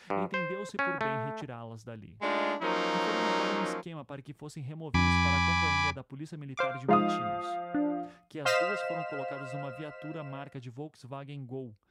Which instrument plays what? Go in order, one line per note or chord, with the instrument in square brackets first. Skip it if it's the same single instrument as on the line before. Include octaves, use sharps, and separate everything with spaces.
[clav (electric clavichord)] G2
C5
C#4
A3
[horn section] G#3 A3 D4 D#4 F4
F3 F#3 A#3 C#4 D#4
[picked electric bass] F2 [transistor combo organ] G#5 B5 D6
[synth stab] C5 F5 D6
[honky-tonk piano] F3 F5 D#6 [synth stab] G#3 D#4 F4
[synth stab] D4
C5 D#5 F5 F6 B6 E7